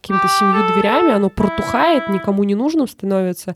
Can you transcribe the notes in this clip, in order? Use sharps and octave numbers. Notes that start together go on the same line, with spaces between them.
G4
A4
A4
E4